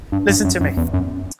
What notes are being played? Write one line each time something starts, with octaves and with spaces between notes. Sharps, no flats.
G2
G2
F#2
F#2
E2
F#2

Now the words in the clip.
Listen to me.